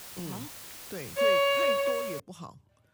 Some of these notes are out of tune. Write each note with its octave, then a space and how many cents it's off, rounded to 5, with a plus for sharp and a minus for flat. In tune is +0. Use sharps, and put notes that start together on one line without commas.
C#5 +15